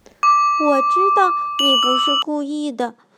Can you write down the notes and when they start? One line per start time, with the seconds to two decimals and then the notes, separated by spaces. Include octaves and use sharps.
0.23 D6
1.59 F#7
1.83 E6